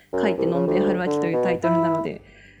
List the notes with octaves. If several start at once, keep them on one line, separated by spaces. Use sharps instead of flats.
F#2
C2
C#3
D2
D3
B2
E4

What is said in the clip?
書いて、のんべ春秋というタイトルなので、